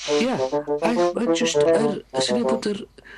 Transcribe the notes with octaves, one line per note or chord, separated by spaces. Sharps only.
D3
C3
D3
D3
E3
F3
E3
E3
D3
E3
D3
C3
B2
C3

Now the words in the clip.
yeah, a just, yr, er, syniad bod yr,